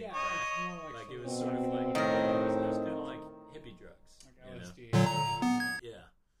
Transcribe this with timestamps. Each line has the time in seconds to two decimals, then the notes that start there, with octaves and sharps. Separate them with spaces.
0.13 C#5 D#5
1.26 B2 C4
1.95 A2 D#3 A#4
4.93 A#2 D3 F#3
5.06 A#5
5.42 B3
5.60 G#6